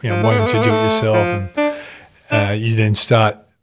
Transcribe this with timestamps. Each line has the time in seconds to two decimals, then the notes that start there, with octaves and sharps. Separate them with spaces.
0.09 F3
0.23 A3
0.31 B3
0.39 A3
0.47 B3
0.54 A3
0.62 B3
0.70 A3
1.13 F3
1.57 D4
2.31 D4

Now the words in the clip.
you know, why don't you do it yourself? And uh, you then start